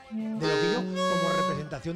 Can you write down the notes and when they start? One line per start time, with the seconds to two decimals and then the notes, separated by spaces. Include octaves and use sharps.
0.11 A3
0.43 D#3 G#4
0.76 F#3
0.94 C#5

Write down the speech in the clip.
de Loquillo como representación